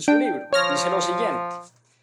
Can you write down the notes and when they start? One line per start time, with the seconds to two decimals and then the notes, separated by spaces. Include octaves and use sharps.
0.08 D4 G5
0.53 F3 C#5 F6 A#6